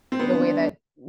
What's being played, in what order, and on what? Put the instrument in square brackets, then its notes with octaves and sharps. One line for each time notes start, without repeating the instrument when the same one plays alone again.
[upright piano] C4
[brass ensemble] D3 G3 D4 [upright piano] B3